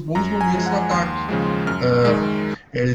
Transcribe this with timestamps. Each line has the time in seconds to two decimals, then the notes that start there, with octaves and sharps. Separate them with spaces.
0.15 F#2 A#5
0.41 G#5
0.54 F3 G#3
0.66 F#5
0.91 D#2 C6
1.29 C#3 F3 G#3
1.67 F#2 F6
2.05 D#3 G#3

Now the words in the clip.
bons momentos no ataque. Uh, ele